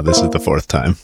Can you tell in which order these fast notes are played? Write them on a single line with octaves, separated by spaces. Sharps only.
C5 E4 A#3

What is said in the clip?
This is the fourth time.